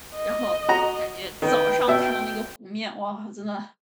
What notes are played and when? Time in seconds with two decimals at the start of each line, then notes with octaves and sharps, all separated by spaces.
0.16 D#5
0.69 F#4 A#5
1.42 D#3 B4 G5
1.88 B2 E5 G5